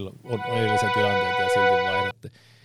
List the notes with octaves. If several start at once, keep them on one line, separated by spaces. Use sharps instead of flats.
B4 F#5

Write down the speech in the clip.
on, on edellisiä tilanteita ja silti vaihdatte.